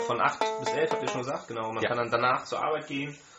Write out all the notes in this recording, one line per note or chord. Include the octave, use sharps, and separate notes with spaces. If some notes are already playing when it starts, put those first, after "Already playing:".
Already playing: A#3
A3
A3
A3
G#3